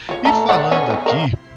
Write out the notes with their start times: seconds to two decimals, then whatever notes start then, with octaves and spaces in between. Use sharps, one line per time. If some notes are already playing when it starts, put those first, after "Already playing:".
0.09 F4 C#5
0.25 A3 A4 A#5
0.49 C5 D5 F#5
0.71 D3 B3 C#4
0.90 D#3 E3
1.06 A#4 D5 F5